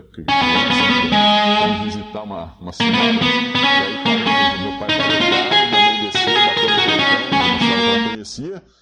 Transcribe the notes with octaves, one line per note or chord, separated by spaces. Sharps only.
C#4
B3
C#4
B3
C#4
B3
G#3
A#3
B3
A#3
B3
B3
C#4
A#3
C#4
D#4
C#4
D#4
F4
F#4
G#4
G#4
F#4
A#4
G#4
A#4
G#4
F#4
D#4
C#4
C#4
B3
A#3